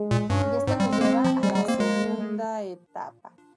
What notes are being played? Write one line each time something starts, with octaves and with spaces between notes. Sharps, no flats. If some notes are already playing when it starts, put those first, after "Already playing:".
Already playing: G#3
A#2
G2 C#4
G#2 C4
G3
G#3
A#3
G#3
F3
G3 G#3
G3 G#3
A#3 C4
G#3 A#3
G#3